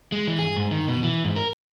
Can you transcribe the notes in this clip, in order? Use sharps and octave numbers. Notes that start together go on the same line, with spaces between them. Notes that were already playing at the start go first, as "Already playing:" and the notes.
G#3
E3
G#4
G#2
D#3
B2
E3
G#2
A#4